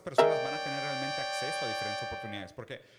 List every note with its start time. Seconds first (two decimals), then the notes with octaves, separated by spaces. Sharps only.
0.18 G#3 A#4 C#5 D5 E5 G5